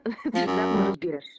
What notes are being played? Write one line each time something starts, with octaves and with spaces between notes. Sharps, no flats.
F3
F#2
G3